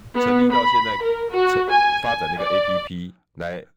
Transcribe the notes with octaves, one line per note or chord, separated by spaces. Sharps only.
B3
B5
A#4
F#4
G#5
G#5
D5